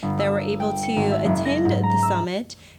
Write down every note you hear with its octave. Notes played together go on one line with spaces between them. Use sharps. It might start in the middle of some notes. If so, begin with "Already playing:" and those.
G1
E6
G5
C#7
G#1
E5
F#1
A#6
G#2
A#5
E6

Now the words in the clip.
that were able to attend the summit.